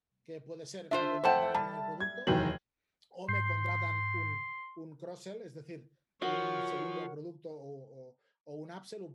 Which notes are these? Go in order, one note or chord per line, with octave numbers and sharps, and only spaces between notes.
D4 F4 C5 E5
F2 A3 C5 F#5 G5 A5
G3 A5
G#6
F1 D#2 D#3 E3 F#3 F#7
G#2 C6 G6 C7
F3 F#4 A#4 C#5 F#5